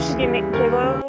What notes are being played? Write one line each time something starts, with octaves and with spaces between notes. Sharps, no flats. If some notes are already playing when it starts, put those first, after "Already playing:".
Already playing: D#2 C#3 E3
G3
D#2 A#4
C#3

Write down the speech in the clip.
συγκινη... και εγώ